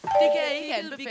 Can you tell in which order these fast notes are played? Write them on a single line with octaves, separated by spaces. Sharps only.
A5 G5 D5